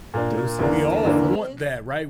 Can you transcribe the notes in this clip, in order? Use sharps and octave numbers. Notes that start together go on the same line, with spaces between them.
A#2 A#3 D4
E2 D3 A#3 D4
E2 D3 A#3 D4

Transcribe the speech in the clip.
Deuces. We all Deuces. want that, right?